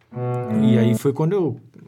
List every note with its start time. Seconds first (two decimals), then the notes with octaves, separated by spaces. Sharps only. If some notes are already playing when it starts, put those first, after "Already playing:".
0.13 B2
0.48 A2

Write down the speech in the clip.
E aí foi quando eu